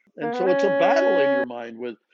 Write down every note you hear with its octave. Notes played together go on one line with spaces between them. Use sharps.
A#3
B3
C#4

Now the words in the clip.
And so it's a battle in your mind with,